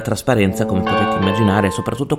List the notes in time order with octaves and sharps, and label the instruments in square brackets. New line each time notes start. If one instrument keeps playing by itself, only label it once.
[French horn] A2
[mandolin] C#5 F#5 G5
[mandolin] A4 C5 [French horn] A#4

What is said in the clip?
trasparenza, come potete immaginare, soprattutto